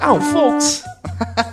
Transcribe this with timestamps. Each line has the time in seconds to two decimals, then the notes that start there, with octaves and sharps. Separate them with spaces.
0.07 D4
0.13 F#3
0.20 D4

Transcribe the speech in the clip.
Ah, um Volks.